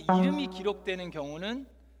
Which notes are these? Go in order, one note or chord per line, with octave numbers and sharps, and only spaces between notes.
F#3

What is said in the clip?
이름이 기록되는 경우는